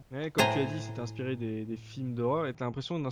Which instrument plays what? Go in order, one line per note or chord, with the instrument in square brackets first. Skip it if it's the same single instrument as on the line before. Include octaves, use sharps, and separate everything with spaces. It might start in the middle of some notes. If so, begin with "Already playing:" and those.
[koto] A2 C5 G#5 A#5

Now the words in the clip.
Ouais, comme tu as dit, c'est inspiré des, des films d'horreur et t'as l'impression d'un